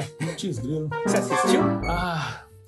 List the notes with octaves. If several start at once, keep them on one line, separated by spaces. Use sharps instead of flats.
A#4
B2 G3 G#3
C5 F#5 A5 C#6 D6 G#6
G3 A#3 F#4 B6
A2 C#3 G3 E4
G#1 G#2 C#7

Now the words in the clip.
né? Você assistiu? Ah,